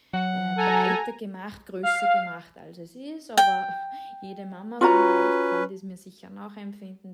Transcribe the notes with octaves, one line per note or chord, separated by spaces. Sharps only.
F#3 F#5
A4 G#5 A#5
F5
G5
C#4 F4 F#4 B4 A#5